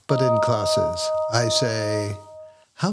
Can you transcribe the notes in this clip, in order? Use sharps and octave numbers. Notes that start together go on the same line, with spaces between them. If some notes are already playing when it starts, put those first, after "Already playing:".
D#5 A#5 D#6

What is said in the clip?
but in classes, I say, How